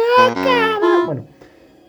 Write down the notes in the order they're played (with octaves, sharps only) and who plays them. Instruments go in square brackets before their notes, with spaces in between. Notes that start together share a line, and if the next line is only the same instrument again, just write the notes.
[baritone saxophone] A#2
F#2
[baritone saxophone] E4 [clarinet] F4